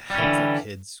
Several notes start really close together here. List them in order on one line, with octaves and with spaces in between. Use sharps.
G3 C#4 E3 D3